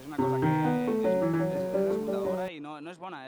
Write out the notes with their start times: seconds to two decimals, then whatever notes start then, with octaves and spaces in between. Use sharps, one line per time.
0.18 C3
0.42 D#3
0.64 B3
0.87 A3
1.04 F#3
1.22 E3
1.33 E3
1.39 F#3
1.55 F#3
1.74 G3
1.90 A3
2.07 G3
2.25 F#3